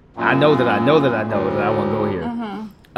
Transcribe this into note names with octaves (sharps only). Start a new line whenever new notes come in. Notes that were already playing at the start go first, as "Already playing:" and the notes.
F#2 A#2
D2 A2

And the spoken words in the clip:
I know that I know that I know that I want to go here. Mm-hmm.